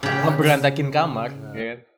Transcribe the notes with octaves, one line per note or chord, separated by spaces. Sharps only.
C#3 G4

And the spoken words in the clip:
ngeberantakin kamar, Nah. ya kan?